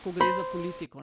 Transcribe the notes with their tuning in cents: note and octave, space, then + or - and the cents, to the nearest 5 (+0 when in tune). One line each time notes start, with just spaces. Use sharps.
C5 -15 B5 -15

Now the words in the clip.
ko gre za politiko.